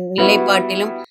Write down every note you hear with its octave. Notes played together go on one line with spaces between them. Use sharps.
G3 B3 E4 F#4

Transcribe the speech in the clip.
நிலைப்பாட்டிலும்